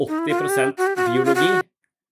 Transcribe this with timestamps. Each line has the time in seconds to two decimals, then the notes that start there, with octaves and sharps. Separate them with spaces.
0.08 D#4
0.19 E4
0.29 F4
0.39 F#4
0.49 G4
0.78 F#4
0.87 G4
0.96 F#4
1.06 F4
1.16 F#4
1.25 F4
1.35 F#4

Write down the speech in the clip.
80% biologi,